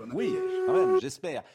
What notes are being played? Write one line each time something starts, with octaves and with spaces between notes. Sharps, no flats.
G4
F#4